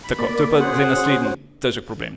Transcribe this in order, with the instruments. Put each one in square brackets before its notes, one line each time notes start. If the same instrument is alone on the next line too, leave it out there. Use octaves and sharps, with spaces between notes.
[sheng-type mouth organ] B5
[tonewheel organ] A#3 D5
[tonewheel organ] C#4 F#4 C5 [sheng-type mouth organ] G#4 F#5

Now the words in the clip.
Tako, to je pa zdaj naslednji težek problem.